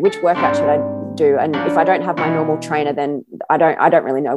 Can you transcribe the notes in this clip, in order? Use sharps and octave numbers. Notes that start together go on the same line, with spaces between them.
A4
G#2 G3 C4 D4
F3 F#3 D4 B4 B5
B2 E3 B3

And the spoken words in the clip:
Which workout should i do? And if i don't have my normal trainer then i don't i don't really know